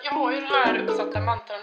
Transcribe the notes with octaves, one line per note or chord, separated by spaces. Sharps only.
C#4 D#4
G4 B4
G3 B3 C4 D#4 F#4 A4
D4 E4 G#4 A4 B4
G2 C5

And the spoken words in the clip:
jag har ju den här uppsatta mantran,